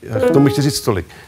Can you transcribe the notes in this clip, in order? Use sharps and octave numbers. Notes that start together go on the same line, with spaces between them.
C4
B3
E3
G#4